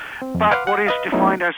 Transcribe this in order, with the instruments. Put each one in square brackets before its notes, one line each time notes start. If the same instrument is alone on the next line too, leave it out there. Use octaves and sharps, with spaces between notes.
[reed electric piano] C4
F2
B4 F5 F#5 C6 D6 F6
F#5
B4 D#5 F5
F#3 A3 B3 C#4 D#4 E4